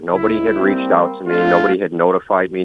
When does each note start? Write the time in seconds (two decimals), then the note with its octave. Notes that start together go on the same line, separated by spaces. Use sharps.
0.12 C#2 E4
0.58 G3 A#3 C4
1.27 G#3 A3 D4 F4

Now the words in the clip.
Nobody had reached out to me. Nobody had notified me.